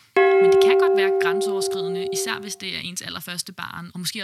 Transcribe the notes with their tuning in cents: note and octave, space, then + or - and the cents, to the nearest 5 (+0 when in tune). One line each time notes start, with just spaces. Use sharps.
G4 -20 F5 +10